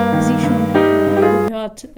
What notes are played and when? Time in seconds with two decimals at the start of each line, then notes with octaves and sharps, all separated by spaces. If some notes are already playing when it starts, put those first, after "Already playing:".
Already playing: G2 A#3
0.12 D#3
0.43 G2
0.74 G3 D#4 G4
1.06 G2
1.16 G4
1.22 F4 G#4